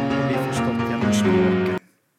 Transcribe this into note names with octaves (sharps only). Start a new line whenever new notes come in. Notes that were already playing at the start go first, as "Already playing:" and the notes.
Already playing: A#2 C#3 A#3 C#4
C#3 C#4
C3 C4
A#2 A#3
A#2 A#3
G#2 G#3
F#2 F#3